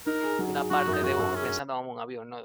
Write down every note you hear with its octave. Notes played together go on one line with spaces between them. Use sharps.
D#4 A#4
G#4
F#3
G#4
F#3 F#4
F#2
D#4
F#2 F#4
F#2
C#4 G#4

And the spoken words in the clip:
de una parte de un, pensando en un avión, ¿no?